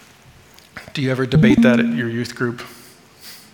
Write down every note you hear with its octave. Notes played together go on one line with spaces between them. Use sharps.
D#3
A3
D4
A#3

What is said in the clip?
do you ever debate that at your youth group?